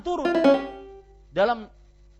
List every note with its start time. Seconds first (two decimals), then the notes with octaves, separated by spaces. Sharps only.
0.25 F4
0.35 E4
0.44 C#4
0.54 G4